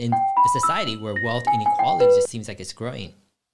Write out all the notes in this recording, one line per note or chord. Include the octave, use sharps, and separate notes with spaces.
G5
B5
E6
F#7
A#6
G#5
G#5
G5
B4